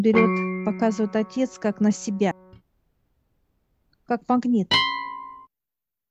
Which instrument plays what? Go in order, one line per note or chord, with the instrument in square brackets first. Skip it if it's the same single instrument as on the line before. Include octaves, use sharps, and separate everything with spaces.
[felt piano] F#3 C#6 C7 D7
[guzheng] B5 C6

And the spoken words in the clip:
берет, показывает отец, как на себя, как магнит.